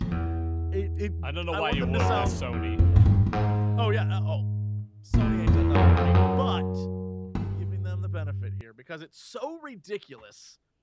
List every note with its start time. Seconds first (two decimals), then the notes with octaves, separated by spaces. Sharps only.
0.01 F2
0.11 E2
1.72 F2
2.00 F#2
2.26 F2
2.53 E2
2.79 F2
2.96 G#2
3.06 G2
3.26 G2
3.33 G#2
5.14 A#2
5.20 A2
5.47 E2
5.75 F#2
5.81 F2
5.89 E2
5.97 F2
6.15 F#2
7.35 G2